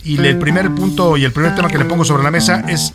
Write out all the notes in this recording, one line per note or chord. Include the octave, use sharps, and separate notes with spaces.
F3
G2
D3
G3
E3
A2
D#2